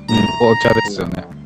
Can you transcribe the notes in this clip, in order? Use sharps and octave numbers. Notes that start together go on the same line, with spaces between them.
A#5